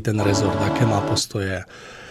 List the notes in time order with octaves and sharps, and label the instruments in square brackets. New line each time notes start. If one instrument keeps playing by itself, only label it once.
[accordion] D#2 D3 C#4 D4 E4